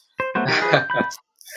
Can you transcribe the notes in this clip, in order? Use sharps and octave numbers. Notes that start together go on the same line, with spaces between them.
C5
F#3 A3 B3 F#4 C5
D#4 G4 A#4
G#4 B4
G6
B5 G6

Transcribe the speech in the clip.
Donc, euh,